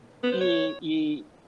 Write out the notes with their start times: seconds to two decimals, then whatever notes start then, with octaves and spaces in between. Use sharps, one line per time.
0.23 B3
0.32 C5
0.41 C#5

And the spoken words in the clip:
y,